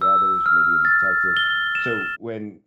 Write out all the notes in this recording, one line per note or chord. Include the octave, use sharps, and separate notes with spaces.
E6
F6
A6
G7
E7